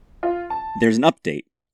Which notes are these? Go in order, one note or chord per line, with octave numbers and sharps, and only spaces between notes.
F4
A5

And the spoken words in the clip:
there's an update.